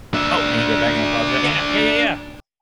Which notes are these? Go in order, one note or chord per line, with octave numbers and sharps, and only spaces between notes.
D4 E5